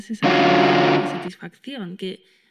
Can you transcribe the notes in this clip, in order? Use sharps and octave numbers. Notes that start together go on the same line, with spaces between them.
D3 C#4 F4 F#4